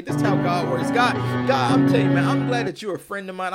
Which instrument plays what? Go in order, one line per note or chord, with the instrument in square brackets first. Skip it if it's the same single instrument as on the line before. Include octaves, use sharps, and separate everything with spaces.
[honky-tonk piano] B2 [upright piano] D3
[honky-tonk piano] G3
G3
B2
C#4
B2
B2
B2
B2
[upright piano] C#3 [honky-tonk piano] F#3
[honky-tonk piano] F#3
C#4
F#4
F#4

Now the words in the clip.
This is how God works. God, God, I'm telling you, man, I'm glad that you're a friend of mine.